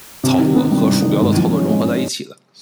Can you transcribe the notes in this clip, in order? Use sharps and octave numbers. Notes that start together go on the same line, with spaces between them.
C3
D#3
B3
G3
C3
D#3
G#2
F3
C#4
G#3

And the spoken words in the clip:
操作和鼠标的操作融合在一起了。